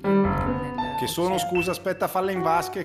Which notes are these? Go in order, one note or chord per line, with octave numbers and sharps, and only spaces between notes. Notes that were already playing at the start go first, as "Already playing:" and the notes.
G3
F#1
B3
A5
F5
E7
F#4